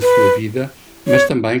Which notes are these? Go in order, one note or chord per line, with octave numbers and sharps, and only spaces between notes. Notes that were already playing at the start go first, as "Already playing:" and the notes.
B4
C#5